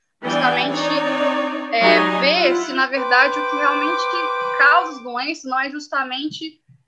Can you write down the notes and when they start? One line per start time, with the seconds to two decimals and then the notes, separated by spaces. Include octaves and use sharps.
0.23 E3 G3 B3 D4 G5 G#5
0.69 C4 D4 D#4 C#5 D5
1.81 F#3 G3 D#4 D#5 G#5 A#5
2.30 E4 F4 F#5
2.96 B4 C5 G5 D6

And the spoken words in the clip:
justamente é, vê se, na verdade, o que realmente causa as doenças não é justamente